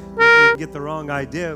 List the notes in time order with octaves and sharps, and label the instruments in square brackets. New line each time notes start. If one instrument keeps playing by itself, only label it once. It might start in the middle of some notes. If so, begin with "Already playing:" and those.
[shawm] A#4